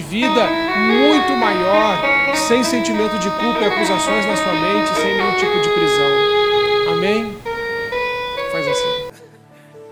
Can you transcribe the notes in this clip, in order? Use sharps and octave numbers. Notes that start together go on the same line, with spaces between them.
D#4
E4
F#4
G#4
F#4
D#4
D#4
C#4
C#4
D#4
E4
D#4
D#4
A#4
G#4
F#4
E4
D#4
C#4
D#4
D#4
D#4
A#4
F#4
G#4
A#4
B4
C#5
B4